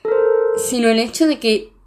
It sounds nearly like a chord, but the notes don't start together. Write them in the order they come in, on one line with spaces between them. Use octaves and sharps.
A4 A#4 C5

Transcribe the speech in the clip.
sino el hecho de que